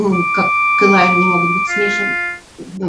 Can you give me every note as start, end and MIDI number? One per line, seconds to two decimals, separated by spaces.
0.13 1.68 86
1.68 2.33 65